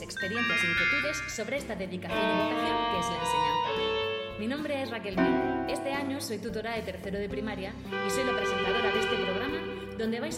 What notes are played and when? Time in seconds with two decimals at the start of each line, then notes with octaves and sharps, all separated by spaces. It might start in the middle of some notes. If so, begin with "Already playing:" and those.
0.17 G6 A#6
0.35 D6 G#6 D7 F7
0.49 F6 G#6 C7 D#7
0.77 F6 F#6 A6 C7 C#7
2.08 A3 D#4
2.53 A#3
3.16 B4 A#5
3.64 A4 C#5
5.17 C4 C#4 E4 F#4
7.89 G4 B4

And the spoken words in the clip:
experiencias e inquietudes sobre esta dedicación y vocación que es la enseñanza. Mi nombre es Raquel Méndez. Este año soy tutora de tercero de primaria y soy la presentadora de este programa donde vais